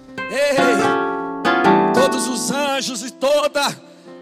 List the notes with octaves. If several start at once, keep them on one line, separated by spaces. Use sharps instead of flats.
C5
C#4 F4 F#4
C#4 G4 A4
B3 C#4 E4 F4
E3 G3 A3 D4
F#4